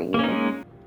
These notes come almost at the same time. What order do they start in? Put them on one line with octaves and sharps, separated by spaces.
A#3 C#4 D#4 G#3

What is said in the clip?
you